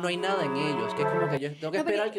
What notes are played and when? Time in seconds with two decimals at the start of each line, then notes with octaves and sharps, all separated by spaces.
0.15 F#3 E4 G#4
0.97 D3 A4 C5 E5 G5 A5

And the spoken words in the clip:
no hay nada en ellos, que es como que yo tengo que No, esperar que